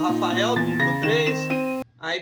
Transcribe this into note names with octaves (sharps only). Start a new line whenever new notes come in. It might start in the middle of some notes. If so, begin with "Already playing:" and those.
Already playing: D#4
A#2
A#2
E2 A6
C#3 A#6
D#3 E7
C4 E7
C4 D#7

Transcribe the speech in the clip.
Rafael, do núcleo 3. Aí